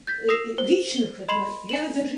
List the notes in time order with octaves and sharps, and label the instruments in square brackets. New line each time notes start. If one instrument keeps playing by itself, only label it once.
[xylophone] G6 A6 B6
A#4 D#6 E6 A#6 C7 E7
C5
G7
D#5 B5 C6 C7 E7 F#7
G#5 E7 F#7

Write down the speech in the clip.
личных отношений я даже